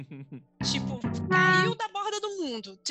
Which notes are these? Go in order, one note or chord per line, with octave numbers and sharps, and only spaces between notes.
C2 F#2
G#1 F#2 A#3
D3 F3 F#3 F#4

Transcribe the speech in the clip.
Tipo, caiu da borda do mundo.